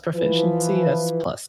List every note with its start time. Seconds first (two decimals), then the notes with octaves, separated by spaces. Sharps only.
0.15 E3 F3 B4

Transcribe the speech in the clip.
proficiency, that's plus